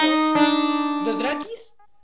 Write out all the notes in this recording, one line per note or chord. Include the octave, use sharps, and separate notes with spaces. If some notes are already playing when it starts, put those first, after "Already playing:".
Already playing: D#4
D4